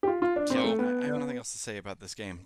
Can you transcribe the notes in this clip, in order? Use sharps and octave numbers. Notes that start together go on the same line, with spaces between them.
G4
F4
F4
D4
C4
A3
B3